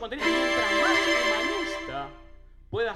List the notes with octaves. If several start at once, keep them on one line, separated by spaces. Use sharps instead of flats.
E4 G4 D5 C6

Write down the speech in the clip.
contenido. Mientras más humanista pueda